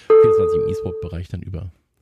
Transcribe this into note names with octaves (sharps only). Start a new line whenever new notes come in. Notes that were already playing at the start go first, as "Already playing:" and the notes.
A4